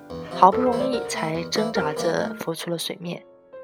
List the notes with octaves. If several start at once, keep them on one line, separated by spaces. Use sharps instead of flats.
E2
C3 F3
F2 A4
C5
E3 A3 E4
D5
D3 A#4
A3 E4
E2
E3 A#3 E4
C3 A#4
E3 G3 A#3 D4
A2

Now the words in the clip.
好不容易才挣扎着浮出了水面，